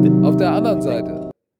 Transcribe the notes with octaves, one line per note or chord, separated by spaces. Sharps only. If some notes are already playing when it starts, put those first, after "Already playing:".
Already playing: C3 D#3 F#3